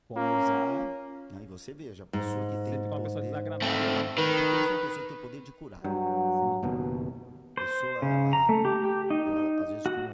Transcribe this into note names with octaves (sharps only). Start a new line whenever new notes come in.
A#3 C#4 F4
G#2
A3 C4
D#3 B4
G2 F#3
F#1 D#2 B2
C5
C#3
A#5
A3
G4
G4
D#4
F#4